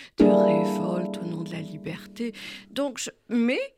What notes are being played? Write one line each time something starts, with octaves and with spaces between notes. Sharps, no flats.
G3 A#3 D4 E4 G#4 A4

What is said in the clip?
de révolte au nom de la liberté. Donc, mais